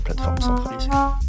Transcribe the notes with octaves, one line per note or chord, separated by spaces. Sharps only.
C4
B3
C4
C#4